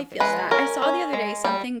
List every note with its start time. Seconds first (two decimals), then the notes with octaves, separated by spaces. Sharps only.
0.20 G#3 B4
0.51 C#4 A#4
0.82 C#4
1.13 G#3
1.44 G3